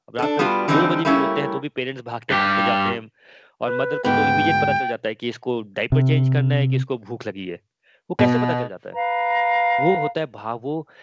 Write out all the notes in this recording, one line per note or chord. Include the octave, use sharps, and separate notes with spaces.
D4 A4
G3 B3 D4 F4 F#4
D3 E3 G3 C4 D4 D#4
G3 A3 A#3 C#4 E4
G2 G4
B4
D2 G#2 B3 G5
C3
B2
B4 F5 A#5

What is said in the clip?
अब रात को दो बजे भी रोते हैं तो भी पेरेंट्स भागते भागते जाते हैं और मदर को तो इमीडिएट पता चल जाता है कि इसको डाइपर चेंज करना है, कि इसको भूख लगी है। वो कैसे पता चल जाता है? वो होता है भाव, वो